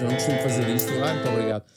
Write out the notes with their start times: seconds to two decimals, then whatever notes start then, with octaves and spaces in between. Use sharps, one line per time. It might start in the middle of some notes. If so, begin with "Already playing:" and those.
Already playing: A2 E3
0.10 C3
0.30 C3
0.48 A2
0.61 C3
0.87 C4
1.07 A3
1.26 A3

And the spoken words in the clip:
Eu não costumo fazer isto. Ah, muito obrigado.